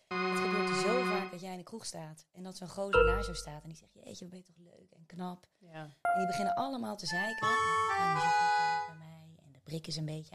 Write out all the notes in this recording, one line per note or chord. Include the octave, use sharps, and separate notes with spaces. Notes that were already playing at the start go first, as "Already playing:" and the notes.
F#3 C6 D#6
G1 A#4 B4 E6 F6
F5
A5
A4 C#6
G4
G#4 B4